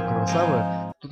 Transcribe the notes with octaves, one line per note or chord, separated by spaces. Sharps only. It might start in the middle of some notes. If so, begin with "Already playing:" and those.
Already playing: G#2 F3 A#3 C4 F4 G#4
F3 G#3 D#4